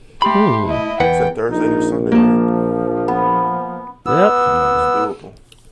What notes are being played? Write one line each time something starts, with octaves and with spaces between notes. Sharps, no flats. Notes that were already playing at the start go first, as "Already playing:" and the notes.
A3 G4 B5 C6
E4 D#5
E2 B4 F#5 G5
A#1 D#4
F3 A#3 A5
B3
B3 E6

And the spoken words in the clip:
hmm, It's that Thursday to Sunday, right? yep. Something like It's that. doable.